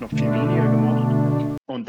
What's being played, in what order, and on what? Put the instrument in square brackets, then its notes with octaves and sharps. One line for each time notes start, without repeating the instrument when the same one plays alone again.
[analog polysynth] B2 D3 A3 D4